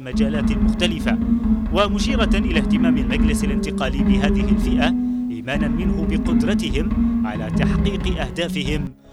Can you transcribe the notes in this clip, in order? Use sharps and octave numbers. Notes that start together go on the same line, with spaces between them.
A3
A#3
A3
G#3
A3
A3
A#3
A#3
A3
A3
G3
A#3
A3
A#3
B3
A#3
G#3
B3
A#3
A#3
A3
G3
F#3
G#3
G3
G3
G#3
A3
B3
A3
A#3
G3
G#3
B3
A#3
A3
A#3
A#3
E3
G#3
G3
F#3
F3
F#3
F#3